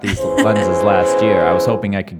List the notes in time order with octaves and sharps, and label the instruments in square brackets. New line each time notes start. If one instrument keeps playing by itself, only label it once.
[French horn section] B2 E3 C#4 G#4 C5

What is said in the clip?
these lenses last year. I was hoping I could